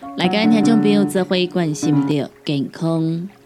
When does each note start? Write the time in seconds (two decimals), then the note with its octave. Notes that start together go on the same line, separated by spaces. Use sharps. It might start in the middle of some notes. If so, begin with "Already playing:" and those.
0.24 F#3
0.44 D3
0.63 D3
1.82 D3
1.93 C#3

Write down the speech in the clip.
来跟听众朋友做会关心到健康。